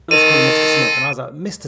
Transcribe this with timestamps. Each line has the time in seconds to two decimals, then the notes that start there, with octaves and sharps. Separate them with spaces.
0.11 D#3 C4 A4 D#7